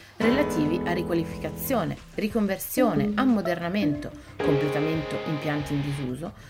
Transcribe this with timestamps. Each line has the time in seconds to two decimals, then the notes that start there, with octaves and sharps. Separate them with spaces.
0.21 E2 G#2 G#3 A3 B3 D4
2.78 D4
2.96 G#3
3.45 E5
3.83 D4
4.40 C#3 G#3 C4 C#4 G#4 A#4 C5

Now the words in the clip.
relativi a riqualificazione, riconversione, ammodernamento, completamento impianti in disuso,